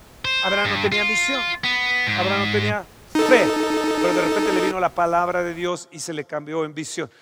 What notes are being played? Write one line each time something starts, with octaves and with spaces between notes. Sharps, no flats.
C5
G2
F4
B3
G#2
D#4 A4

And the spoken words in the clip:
Abraham no tenía misión, Abraham no tenía fe, pero de repente le vino la palabra de Dios y se le cambió en visión.